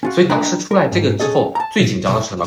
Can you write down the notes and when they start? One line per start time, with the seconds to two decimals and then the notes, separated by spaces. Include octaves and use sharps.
0.03 C#4 F4 F#4
0.29 D4 B4 G5 A#5 B5
0.71 A#4
0.92 G#2
1.20 C#4 G#4 A4 D#5
1.55 A5 A#5